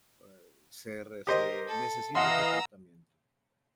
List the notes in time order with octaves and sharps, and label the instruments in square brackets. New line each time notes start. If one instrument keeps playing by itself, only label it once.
[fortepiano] G4 C5 D#5 [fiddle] A#4
[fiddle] A4
[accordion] E3 D#5 F5 [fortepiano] F#5 C6 [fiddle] A#5 E6